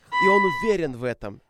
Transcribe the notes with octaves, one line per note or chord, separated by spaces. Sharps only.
B5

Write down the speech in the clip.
И он уверен в этом.